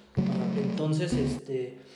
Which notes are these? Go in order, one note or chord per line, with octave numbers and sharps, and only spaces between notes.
C#3 F#3 G3 A3
D2 C#3 B3